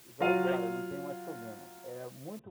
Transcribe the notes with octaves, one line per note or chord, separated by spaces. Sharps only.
F#3 F4 F5 D#7